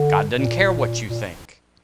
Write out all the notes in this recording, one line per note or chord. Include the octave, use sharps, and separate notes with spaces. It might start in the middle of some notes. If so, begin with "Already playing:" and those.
Already playing: D3
A#2
A#2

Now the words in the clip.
God doesn't care what you think.